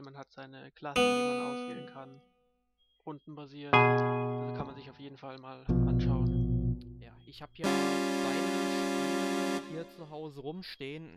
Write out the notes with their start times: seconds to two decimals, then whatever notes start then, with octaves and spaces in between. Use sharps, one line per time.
0.96 B3
3.73 B2 G#4 G#5
5.69 A#1 B2 F3
7.64 G3 C#4 F4